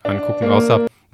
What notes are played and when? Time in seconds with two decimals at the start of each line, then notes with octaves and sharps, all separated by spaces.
0.05 D4
0.42 A#3